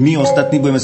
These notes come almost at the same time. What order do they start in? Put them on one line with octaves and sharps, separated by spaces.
C#5 G#5 C5